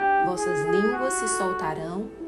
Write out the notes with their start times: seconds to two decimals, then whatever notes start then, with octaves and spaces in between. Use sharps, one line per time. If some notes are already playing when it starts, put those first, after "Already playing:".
Already playing: G4
0.36 G#4
0.64 G#4
0.93 F#4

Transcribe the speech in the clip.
vossas línguas se soltarão